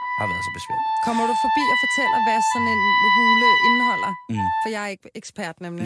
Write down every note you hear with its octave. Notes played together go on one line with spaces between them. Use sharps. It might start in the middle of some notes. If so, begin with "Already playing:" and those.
Already playing: B5
A5
A5
B5
A5
B5
A5